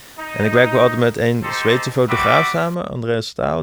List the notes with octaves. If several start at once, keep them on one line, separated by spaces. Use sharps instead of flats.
D#4
D#4 G4 A4 C5
G3 C4 F#4 B4 E5 D6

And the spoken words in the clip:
En ik werk wel altijd met een Zweedse fotograaf samen, Andreas Staal.